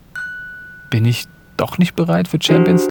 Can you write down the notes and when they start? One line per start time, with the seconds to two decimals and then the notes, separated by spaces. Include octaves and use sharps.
0.16 F#6
2.48 D4 E4 F#4 G4 A4 C5